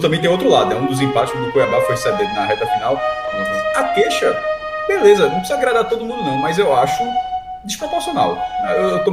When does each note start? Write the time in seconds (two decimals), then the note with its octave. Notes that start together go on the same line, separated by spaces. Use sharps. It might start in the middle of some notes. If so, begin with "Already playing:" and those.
0.15 F#4
1.00 G#4
1.28 A#4
1.57 C5
1.85 D#5
2.14 G#5
2.70 F#5
2.99 D#5
3.27 D#5
3.84 F5
4.12 D#5
4.41 D#5
4.98 G#5
5.26 F#5
5.55 F#5
6.11 G#5
6.68 F#5
7.82 G#5
8.38 F#5
8.67 D#5